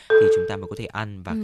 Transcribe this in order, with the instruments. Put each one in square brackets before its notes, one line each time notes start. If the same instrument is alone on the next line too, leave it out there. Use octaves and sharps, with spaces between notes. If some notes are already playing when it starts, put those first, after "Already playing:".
[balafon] A4